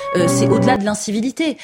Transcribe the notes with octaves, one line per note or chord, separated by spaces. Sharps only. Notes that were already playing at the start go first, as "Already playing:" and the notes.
Already playing: C#5
B2 G3 C#4
A#2 G3 C#4 B4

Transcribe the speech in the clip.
Euh, c'est au-delà de l'incivilité.